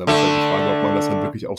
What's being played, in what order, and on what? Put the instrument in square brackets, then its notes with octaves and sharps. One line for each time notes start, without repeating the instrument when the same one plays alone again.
[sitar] D3 A3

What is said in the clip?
aber es ist halt die Frage, ob man das dann wirklich auch